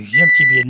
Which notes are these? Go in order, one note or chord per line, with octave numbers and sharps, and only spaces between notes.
B6